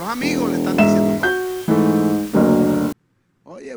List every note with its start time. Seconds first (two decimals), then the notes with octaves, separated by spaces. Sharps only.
0.21 E1
0.78 G#2 E5 E7
1.23 F#4 G6
1.68 G#2 E3 A3
2.34 F#1 D2 F#3 A#3